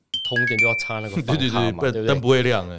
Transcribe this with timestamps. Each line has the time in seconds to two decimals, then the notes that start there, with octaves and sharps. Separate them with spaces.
0.14 G7
0.25 F#7
0.36 G#6
0.47 C#7
0.59 D7